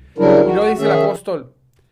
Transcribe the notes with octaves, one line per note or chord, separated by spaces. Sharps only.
C#3 F#3 G3 D4 E4 A#4
F#4
D#3 C#4 G#4 E5